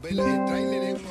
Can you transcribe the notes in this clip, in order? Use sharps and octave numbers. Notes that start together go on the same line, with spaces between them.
G3
C5
C4